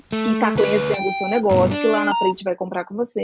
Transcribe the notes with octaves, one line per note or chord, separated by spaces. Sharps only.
A3
D2 B4
G5
G2 B2
D4
A#5